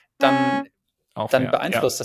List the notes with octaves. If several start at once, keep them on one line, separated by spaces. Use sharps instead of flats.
C#4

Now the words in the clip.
dann auch, dann ja, beeinflusst ja.